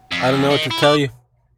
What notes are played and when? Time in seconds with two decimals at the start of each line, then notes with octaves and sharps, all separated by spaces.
0.12 F2
0.50 D#3
0.71 E4
0.84 D5